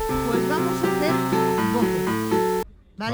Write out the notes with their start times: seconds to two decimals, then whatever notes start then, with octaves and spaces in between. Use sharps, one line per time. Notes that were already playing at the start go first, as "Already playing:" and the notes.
Already playing: A4
0.09 C3
0.34 F#3
0.58 C3
0.83 F#3 G4
1.08 C3
1.32 F#3 A4
1.58 A2
1.82 F#3
2.07 A2
2.31 F#3 A4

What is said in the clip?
pues vamos a hacer bucket, ¿vale?